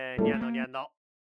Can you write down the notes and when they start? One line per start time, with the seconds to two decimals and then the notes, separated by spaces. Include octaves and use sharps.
0.17 A#1 A2 G3 A3
0.26 A#3
0.34 A3
0.41 A#3